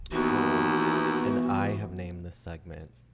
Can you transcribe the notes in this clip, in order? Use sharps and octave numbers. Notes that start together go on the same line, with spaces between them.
D#2 E3 B3 F#4